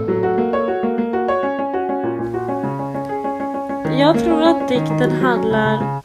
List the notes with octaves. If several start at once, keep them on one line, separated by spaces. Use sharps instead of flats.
F#3
F#4
A#3
C#5
F#4
A#3
A#3
F#4
C#5
C#4
C#4
F#4
C#4
A#2
A#2
F#4
C#4
C#3
C#4
C#4
G#4
C#4
C#4
C#4
C#4
D#3
C#4
A#3
C#4
C#4
C#4
D#3
D#3
F#3
F#3
C#4
C#3
C#3
C#3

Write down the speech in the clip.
Jag tror att dikten handlar